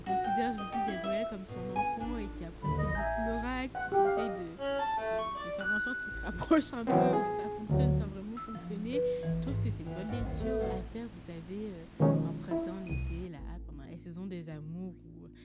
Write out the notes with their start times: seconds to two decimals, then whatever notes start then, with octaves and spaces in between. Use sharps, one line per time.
0.06 F#4
0.24 G5
0.58 D#5
0.72 G4
0.88 E4
1.04 E5
1.49 B2
1.76 G#5
2.00 D4
2.63 A#1 D#2 D3 B5
2.78 D#5
2.95 E5 G#5 A#5 G6
3.75 F#5
3.92 G4
4.05 F5
4.17 D#5
4.59 C#4
4.79 A5
4.97 A3
5.18 C#6
5.36 D5
5.61 F#6
6.87 E3 F#3 B3 C4
7.13 G#4
7.69 D2 F#3
8.37 E6
8.55 F3
8.93 B4
9.23 E3
9.47 G#2
9.86 E3
10.09 G#2
10.25 D#2
10.40 A3
10.60 B2
12.00 B2 D#3 F3 G#3 C#4 D#4
12.51 E4
12.87 C2 D#7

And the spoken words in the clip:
considère, je vous dis, Gabriel comme son enfant et qui apprécie beaucoup Laura, qui, qui essaye de, de, faire en sorte qu'ils se rapprochent un peu, mais ça fonctionne sans vraiment fonctionner. Je trouve que c'est une bonne lecture à faire, vous savez, euh, en printemps, en été, là, pendant la saison des amours, où